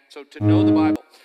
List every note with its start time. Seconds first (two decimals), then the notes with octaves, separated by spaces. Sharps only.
0.40 G#2